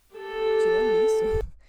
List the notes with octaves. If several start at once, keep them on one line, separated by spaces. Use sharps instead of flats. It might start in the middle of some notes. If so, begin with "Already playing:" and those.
G4 A4